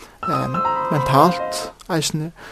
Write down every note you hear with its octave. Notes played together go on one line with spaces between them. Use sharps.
E6
C5 D#6
E6
A#5
B5
B5
F5
D#5